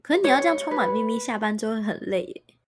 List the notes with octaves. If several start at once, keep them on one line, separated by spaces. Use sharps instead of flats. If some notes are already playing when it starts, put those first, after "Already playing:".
C#5
B4